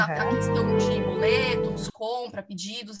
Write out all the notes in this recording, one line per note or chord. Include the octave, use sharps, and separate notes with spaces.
G#1 G2 D#3 G3 A#3 A#4 C5
A4 B4
G1 G2 E3 G#3 A4 B4